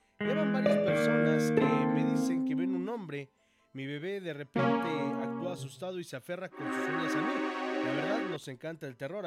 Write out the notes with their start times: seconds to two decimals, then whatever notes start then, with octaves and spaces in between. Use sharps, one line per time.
0.21 E3 G#3
0.66 D5
0.88 D#3 A#3
1.57 C4 A4
4.56 C3 A#3 C#4
6.50 C4 D#4 F#4 G4 C#5